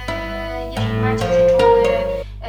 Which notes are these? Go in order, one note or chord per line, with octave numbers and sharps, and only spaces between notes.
E4
A2
F3
A#4
C#5